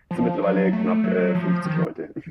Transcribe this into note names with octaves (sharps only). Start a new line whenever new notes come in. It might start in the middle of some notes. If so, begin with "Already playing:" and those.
F3
F#3
A3
F#3
F3
D#3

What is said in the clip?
sind mittlerweile knapp äh, 50 Leute.